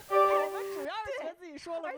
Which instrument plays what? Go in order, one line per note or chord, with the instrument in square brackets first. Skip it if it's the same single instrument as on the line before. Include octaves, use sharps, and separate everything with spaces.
[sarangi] G4 [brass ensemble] D5